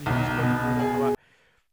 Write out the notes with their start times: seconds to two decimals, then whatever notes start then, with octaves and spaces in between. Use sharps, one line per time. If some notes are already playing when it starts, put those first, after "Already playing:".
0.06 B1
0.38 B2
0.79 G#4